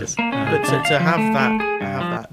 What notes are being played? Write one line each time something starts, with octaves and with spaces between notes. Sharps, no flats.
A#3
C#4
G#4
D4
F5
F3
A3
A3
G#4
G2
F3